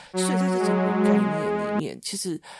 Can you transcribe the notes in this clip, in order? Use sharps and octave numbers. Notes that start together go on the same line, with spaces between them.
F#3
G#3
G#3